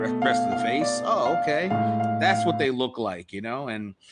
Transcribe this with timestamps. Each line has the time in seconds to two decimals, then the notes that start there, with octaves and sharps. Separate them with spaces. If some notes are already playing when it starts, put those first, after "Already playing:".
Already playing: B2 A3
0.22 F5
0.52 F5
0.81 D5
1.26 F5
1.70 A2 G#3 F5
2.00 F5
2.29 F5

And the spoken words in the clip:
rest of the face. Oh okay. That's what they look like you know and